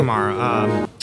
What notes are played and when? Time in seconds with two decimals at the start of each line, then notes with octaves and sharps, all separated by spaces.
0.15 F#4
0.36 A#2 G#3 D#4 A#4
0.49 G#4